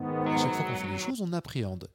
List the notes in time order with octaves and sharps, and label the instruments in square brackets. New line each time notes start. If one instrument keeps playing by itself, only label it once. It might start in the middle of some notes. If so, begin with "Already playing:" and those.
Already playing: [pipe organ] G#2 D#3 B3
[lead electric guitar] F#3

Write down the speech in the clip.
à chaque fois qu'on fait des choses, on appréhende.